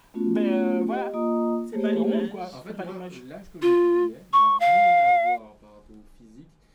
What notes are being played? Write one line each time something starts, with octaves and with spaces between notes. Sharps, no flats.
A3 B3 C#4 F4 F#4
G4 D#5
A#3 F4 D#5 A#5 D#6
A3 A#3 G4 G#4 C5 C#5
F4
C#6
F5